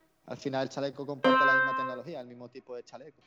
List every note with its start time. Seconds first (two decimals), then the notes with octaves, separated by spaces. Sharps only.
1.24 C4 C5